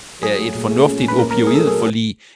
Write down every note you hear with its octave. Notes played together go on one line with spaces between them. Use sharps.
F#3 G#4
A3
A#2
A3
C#4
A#2
B4
A#2 A#4
A#4
F#3
G#4
A3 A4
F#3 G#4